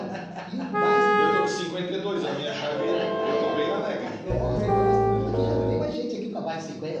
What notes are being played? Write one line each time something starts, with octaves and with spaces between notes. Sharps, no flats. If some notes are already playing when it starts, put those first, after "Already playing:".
G#4
G2 A3 E4 C5
B1 B2
A1 G#3
G4
F#2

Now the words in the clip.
passou. Eu tô com 52, a minha chave, eu tô bem alegre. Nossa, então nós estamos aqui, já não tem mais gente aqui com abaixo de 50,